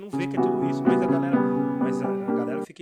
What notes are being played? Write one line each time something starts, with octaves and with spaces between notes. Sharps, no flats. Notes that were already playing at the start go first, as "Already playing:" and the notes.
C#3
E3 G3 B3 F#4
C#3
E3 G3 B3 F#4
C#3
G3 B3
C#3
G3 B3
G3
A#3 D4 G4